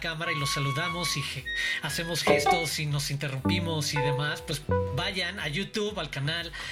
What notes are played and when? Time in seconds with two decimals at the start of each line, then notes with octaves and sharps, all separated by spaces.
0.24 C#6
1.45 A#6
1.89 G#6
2.27 G#2 D3 C#7
2.46 F#4 G4 C#7
3.45 G2 D4
3.96 B4 A5
4.69 F#2 B4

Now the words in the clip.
cámara y los saludamos y hacemos gestos y nos interrumpimos y demás, pues Vayan a YouTube, al canal